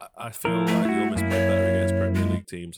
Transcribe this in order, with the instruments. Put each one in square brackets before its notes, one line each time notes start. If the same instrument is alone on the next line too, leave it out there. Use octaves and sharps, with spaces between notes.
[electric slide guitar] F3 E4 A#4
[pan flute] A3
[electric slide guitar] E4 F#4
F#2 A#3 E4
[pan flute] C#5
G#3